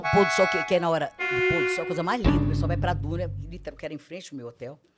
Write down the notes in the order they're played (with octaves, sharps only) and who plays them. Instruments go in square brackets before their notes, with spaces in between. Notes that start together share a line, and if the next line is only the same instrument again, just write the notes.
[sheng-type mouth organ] E5 F#5 G#5 C#6
[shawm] F4 [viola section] F#4
[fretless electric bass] G1 C#3 C4 D4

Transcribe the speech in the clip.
do pôr do sol, que, que é na hora do pôr do sol, a coisa mais linda. O pessoal vai pra duna, literal, que era em frente ao meu hotel.